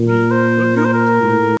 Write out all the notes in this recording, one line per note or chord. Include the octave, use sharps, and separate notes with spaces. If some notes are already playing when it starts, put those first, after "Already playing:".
Already playing: A#2
A#4
C5
A#4
C5
A#4
A2